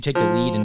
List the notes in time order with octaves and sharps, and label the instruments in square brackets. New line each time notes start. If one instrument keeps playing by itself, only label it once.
[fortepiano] F3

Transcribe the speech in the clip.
take the lead and